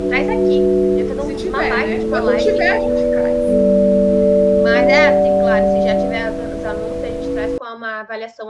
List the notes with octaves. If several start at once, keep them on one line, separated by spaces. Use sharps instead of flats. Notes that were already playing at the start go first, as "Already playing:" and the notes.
Already playing: G3 D4 F#4 B4 E5
G3 D4 F#4 B4 E5
A3 E4 A4
A3 E4 A4
B3 E4 B4 D5
B3 E4 B4 D5
G3 B3 E4 A4 D5
G3 B3 E4 A4 D5
G3 C#4 G4 D5 F#5
G3 C#4 G4 D5 F#5
C#4 E4 B4 E5
C#4 E4 B4 E5
C#4 E4 B4